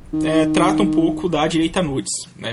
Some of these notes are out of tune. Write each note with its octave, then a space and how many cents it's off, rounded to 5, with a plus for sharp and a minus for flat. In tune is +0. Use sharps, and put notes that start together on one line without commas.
D#3 -5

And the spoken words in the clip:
é, trata um pouco da direita nudes, né?